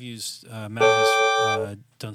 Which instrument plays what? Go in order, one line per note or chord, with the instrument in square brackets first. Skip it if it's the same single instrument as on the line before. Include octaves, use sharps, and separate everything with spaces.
[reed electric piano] A4 C#5 [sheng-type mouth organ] G5 D6